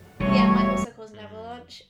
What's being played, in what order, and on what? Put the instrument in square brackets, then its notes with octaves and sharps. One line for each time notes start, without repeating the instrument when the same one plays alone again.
[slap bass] E1 B2 [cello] G3 [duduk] A3 [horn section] C#5